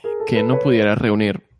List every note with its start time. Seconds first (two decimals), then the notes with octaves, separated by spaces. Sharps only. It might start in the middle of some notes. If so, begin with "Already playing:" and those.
0.04 G#4 A#4
0.20 A4
0.36 A4 B4
0.53 B4 C#5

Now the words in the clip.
que no pudiera reunir